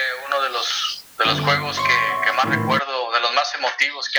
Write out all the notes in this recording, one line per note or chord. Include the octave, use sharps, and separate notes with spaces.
G1
C#5 C6 C#6
F#5 E6 G#6
A2 D#3 E3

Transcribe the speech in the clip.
uno de los, de los juegos que, que más recuerdo, de los más emotivos que